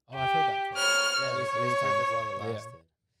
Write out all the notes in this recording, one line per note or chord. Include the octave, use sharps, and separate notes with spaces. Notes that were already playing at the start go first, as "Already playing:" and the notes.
G4
C#5 F6
C#5